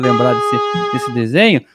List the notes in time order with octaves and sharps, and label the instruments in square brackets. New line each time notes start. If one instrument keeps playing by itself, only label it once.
[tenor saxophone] G#4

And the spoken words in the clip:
lembrar desse, desse desenho.